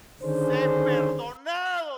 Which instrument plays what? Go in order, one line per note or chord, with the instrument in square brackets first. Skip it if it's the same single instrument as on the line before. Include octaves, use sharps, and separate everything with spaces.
[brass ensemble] D3 D#3 C#4 D4 G#4 C5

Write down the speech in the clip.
sé perdonado